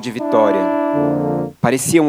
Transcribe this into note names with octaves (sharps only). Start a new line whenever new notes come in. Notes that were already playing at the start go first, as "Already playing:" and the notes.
D4 E4
F2 D3 F3 A#3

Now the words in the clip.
de vitória. Pareciam